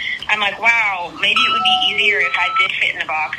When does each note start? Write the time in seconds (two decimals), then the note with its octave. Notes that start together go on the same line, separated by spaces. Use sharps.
1.36 E6
1.59 F#5
1.90 G#4
2.22 E6